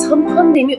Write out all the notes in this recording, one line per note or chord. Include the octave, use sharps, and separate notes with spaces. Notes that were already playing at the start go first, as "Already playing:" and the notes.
Already playing: G3 C4 E4 G4
G3 C4 G4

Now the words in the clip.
tam pandemi